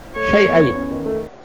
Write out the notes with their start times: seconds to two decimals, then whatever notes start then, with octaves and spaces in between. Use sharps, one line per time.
0.16 A3 C#5
0.31 A3
0.45 E2
0.61 E2
0.76 C#4
0.91 D#3
1.06 A3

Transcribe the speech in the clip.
شيئين.